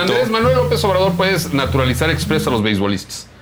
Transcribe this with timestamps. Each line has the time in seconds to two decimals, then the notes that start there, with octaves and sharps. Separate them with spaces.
0.43 F2 D3
1.04 F3
1.66 E2 C3
2.22 F3
2.26 G#3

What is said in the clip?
Con Andrés Manuel López Obrador puedes naturalizar expreso a los beisbolistas.